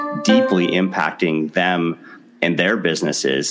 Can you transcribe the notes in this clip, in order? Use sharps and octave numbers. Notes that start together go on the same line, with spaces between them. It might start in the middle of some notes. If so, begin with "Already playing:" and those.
Already playing: D4 D5
C4 C5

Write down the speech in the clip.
deeply impacting them and their businesses.